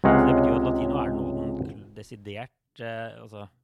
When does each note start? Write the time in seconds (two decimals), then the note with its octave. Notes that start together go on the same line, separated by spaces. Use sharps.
0.04 C#2 C3 G#3 C#5 F5 F#5